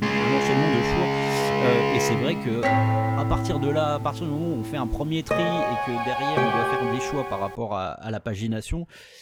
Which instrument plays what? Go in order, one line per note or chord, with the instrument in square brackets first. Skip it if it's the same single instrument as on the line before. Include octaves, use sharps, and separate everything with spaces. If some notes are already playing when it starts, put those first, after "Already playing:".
[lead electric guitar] C#3 G#3
[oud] A2 C#5 [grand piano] C4 B6
[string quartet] C#5 F#5 G#5 [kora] D#5
[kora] G4 G5